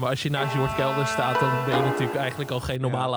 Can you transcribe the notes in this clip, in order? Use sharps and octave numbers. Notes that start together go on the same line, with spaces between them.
A3
C#5
B4
D4 F4 G#4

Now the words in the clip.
Maar als je naast Jort Kelder staat, dan ben je natuurlijk eigenlijk al geen normale